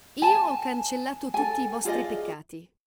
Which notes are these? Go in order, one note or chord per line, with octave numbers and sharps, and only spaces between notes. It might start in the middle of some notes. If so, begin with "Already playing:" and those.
G#5 A5
A4 G#5
F4 G#4 D5 D#5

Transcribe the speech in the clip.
Io ho cancellato tutti i vostri peccati.